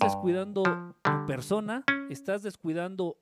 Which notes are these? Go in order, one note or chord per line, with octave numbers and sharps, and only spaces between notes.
G2
F3
D3 G3
C#4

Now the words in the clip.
descuidando tu persona, estás descuidando